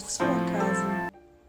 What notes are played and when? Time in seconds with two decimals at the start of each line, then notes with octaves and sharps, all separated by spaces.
0.20 A2 F3 C4 F4
0.60 A4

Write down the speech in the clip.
sua casa.